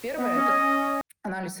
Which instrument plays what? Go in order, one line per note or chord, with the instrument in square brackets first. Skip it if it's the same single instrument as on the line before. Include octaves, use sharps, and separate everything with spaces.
[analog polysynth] B3 [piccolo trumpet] D#5
[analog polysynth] C#4